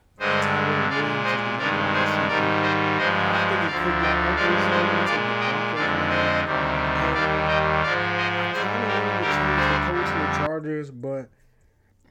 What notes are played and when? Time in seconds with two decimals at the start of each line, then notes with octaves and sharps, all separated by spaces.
0.19 G2 D3 G#3 C5 D#5
0.89 A#2 G#3 D5 F5
1.23 C5 D#5
1.58 G2 D#3 G#3 A#4 D5
1.93 G#4 C5
2.27 G#2 D#3 G3 A#4 D5
2.62 C5 D#5
2.97 G2 F3 G#3 C5 D#5
3.32 C5 D#5
3.66 D2 D3 F3 D5 F5
4.01 D#5 G5
4.36 G2 F3 G#3 D5 F5
4.71 C5 D#5
5.05 A#2 G#3 D5 F5
5.40 D#5 G5
5.74 F2 D3 G#3 D5 F5
6.09 C5 D#5
6.44 D2 C3 D#3 G3
7.13 D#2 D#3 G3 D5 F5
7.48 D#5 G5
7.82 G#2 F3 G#3 D5 F5
8.17 C5 D#5
8.52 G#2 G3 G#4 C5
8.87 G4 A#4
9.21 D2 D3 G3 G4 A#4
9.56 G#4 C5
9.91 F2 D3 G3